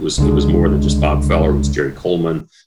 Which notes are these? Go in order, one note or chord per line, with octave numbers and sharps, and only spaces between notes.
C#2 D3 G#3